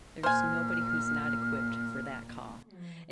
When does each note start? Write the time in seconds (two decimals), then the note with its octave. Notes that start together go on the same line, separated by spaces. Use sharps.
0.23 A#2 C5 G#5 F6